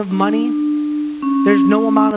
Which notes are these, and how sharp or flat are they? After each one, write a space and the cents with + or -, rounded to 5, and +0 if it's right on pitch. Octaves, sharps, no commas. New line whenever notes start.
D4 +25
C#4 -10